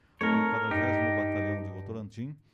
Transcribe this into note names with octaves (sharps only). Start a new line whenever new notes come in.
A3 C4 D#4 A#4 C#5
G2 D#4 G4